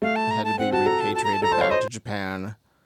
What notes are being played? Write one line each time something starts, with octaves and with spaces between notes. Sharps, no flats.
A3 F5
A5
A#5
A5
C4 F#5
F#4 A5
A4 A#5
A5
A5
A#5
A5
A4 A#5
C5 A5
C#5 F5
C5 D#5